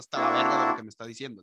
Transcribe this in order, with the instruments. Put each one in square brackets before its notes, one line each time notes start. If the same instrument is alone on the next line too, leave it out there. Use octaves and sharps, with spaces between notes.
[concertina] A#3 C4 D4 E4 F#4 A4